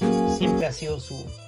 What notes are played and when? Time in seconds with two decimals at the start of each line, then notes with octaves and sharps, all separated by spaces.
0.01 F#3 A#3 C#4 G#4
0.40 F#3 A#3 C#4 G#4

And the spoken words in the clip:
Siempre ha sido su,